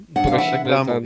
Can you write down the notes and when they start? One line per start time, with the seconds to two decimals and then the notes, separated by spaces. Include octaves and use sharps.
0.16 G2 F#5
0.27 F5
0.38 E3 E5 F#5
0.65 C3